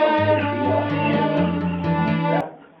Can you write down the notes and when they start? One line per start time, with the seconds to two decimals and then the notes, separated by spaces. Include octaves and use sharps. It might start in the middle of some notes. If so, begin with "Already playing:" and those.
Already playing: D#4
0.18 G#2
0.41 G#2 D4
0.65 G#2
0.90 D#3
1.13 G#3
1.37 F2
1.61 F2
1.83 E3 D4
2.07 E3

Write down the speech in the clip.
lo que el día miércoles de ceniza,